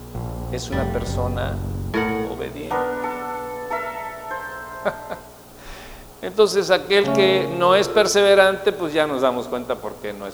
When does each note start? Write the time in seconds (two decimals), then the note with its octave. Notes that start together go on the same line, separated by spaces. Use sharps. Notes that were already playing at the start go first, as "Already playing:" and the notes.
0.15 A#1
0.72 F1 G3
1.07 F#1
1.94 A2 A#4 F#5
2.70 B3 D4 A#4
3.04 A4
3.70 A4 A#4 E5
4.31 C5
7.04 C#3 A3 C#4 E5
7.21 A#4
7.82 F4 A4 E6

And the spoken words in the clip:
es una persona obediente. Entonces aquel que no es perseverante, pues ya nos damos cuenta por qué no es